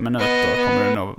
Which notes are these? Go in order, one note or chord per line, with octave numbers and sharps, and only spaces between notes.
B3 D#5
B3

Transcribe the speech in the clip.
minuter kommer du nog